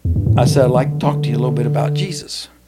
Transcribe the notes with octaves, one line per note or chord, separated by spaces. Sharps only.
E2
G2
A2
C3
D3
D3
D3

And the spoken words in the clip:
I said, I'd like to talk to you a little bit about Jesus.